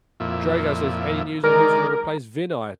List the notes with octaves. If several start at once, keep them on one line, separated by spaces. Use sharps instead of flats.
F2 A#2 E4
D#3 G#3 A#4 D5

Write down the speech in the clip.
Drago says, any news on who's going to replace Vinai?